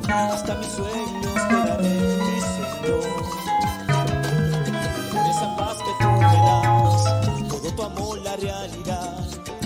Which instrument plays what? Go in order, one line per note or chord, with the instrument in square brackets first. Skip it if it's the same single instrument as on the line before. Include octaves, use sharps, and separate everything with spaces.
[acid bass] G#3 [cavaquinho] G#4
[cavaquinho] E5
B4
B4
[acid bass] A#3 [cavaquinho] A#5
[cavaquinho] A#5
[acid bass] G#3 [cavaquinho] E5
[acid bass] A#3
[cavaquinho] E5
[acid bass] G#3
[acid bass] F#3 [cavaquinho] E5
[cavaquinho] A#4
B5
E5
[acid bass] G#3 [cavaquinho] E5
[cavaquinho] A#4
[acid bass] F#3 [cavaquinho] B5
[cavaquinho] B5
[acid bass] E3 [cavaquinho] G#4
[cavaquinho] E4
[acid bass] C#3 [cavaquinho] D#5
[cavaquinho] E4
[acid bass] D#3 [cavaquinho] E4
[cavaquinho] E4
[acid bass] C#3
[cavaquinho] E4
[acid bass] B2
[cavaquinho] D#5
[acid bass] D#3 [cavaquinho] G#5
[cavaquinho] D#5
[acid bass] B2
[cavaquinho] D#5
[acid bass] A#2
[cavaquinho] B5
[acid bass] A#2 [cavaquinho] G#4
[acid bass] G#2 [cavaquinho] G#5
[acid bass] A#2 [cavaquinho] B5
[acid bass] A#2 [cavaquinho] G#5
[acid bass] G#2 [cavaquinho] D#6
[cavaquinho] E5
[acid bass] C#3 [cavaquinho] A#5